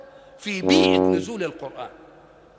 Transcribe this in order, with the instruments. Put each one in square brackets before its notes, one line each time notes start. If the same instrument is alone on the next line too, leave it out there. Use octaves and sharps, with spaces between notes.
[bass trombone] F#2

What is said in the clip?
في بيئة نزول القرآن.